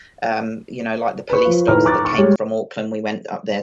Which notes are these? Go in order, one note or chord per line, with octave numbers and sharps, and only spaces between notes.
B4 C#6
F3 F4
A2 D#3 B4 A#5 F6
A#5 C#6 D6 F#6 A6
C#6
G3 G#3 G4 C#5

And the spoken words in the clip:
um, you know, like the police dogs that came from Auckland, we went up there